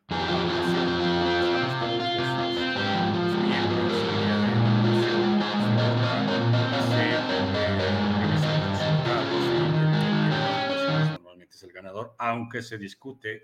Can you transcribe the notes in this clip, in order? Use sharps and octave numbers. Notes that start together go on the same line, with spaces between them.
F2 G#4
G4
F3 F4
G4
C4 F4 G#4
F3
G4
C4
F4
F2
C4
C4
C3
F4
F4
C3
F4
C4
G#2 G4
F3
F3
G#3
G#2 F4 G#4
F3
G#2 G4 A#4
G#2
G#3
A#2
G#3
F4
G#3 G#4 C5
G#3
G#3 G#4 C5
A#2
C4 C5 D#5
C4
C5 D#5
G#3
A#4 C#5
A#2
C4 C5 D#5
A#2 C#5 F5
D#4 C5 D#5
C4 C5 D#5
G2 A#4 C#5
G2
C5 D#5
G2
A#4 C#5
G#3
G2
D#3
D#3 C5 D#5
G2
D#3 C5 D#5
C3
F4 G#4
C#4
F4
C3
D#3
D#3
G#3
D#3
C#4 G4
C#4
C#4
D#3